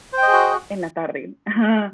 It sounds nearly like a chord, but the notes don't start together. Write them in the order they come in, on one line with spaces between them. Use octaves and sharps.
C5 G5 D#5 G#4 F#4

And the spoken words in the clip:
en la tarde.